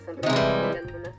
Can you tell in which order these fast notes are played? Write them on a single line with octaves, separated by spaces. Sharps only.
D#3 C3 G#3 E3 G3